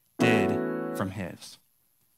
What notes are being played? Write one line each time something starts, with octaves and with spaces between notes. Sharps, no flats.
E3 A3 B3 C#4 E4 F#4